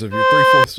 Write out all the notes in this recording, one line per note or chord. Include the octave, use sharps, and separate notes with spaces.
C5